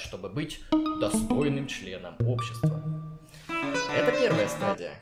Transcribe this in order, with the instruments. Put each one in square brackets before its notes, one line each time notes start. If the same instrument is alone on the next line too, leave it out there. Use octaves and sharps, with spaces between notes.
[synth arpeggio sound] D#4
D#6
A3
B3
E7
A#2
D6
D#3
[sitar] E4
C#3
B4
D3
D3
C5
D#3
A#2
G3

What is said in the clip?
чтобы быть достойным членом общества. Это первая стадия,